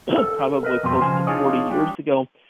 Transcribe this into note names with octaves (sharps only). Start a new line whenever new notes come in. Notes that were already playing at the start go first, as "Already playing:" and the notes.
A4
A#4 B4 D#5
F2 B2 G3 B4 C6
C#3 F3 C5 G#5
D4 D#4 F4 G#4 C#5 D#5
G3 D4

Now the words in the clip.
probably close to 40 years ago,